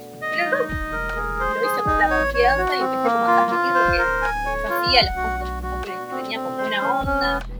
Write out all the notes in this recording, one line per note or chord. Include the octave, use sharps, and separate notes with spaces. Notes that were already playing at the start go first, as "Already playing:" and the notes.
D#5
D#4
D#5
A#4
G#4
C5
G#4
D#4
C#5
C#5
F#4
C4
A#3
F4
F4
C5
A#4
G#5
C#5
F4
F#5
F#4
F#4
F#4
F#4
C4
C4
C5
C#4
C#4